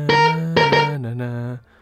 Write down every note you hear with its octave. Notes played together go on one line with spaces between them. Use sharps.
A#4
A#4
A#4